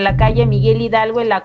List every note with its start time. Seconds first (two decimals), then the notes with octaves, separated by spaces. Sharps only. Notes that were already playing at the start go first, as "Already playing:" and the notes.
0.09 C3
0.19 B2
0.29 C3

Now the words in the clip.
la calle Miguel Hidalgo en la